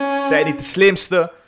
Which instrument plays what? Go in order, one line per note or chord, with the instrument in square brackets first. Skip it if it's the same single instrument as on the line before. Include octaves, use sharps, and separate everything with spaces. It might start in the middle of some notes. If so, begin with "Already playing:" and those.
Already playing: [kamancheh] C#4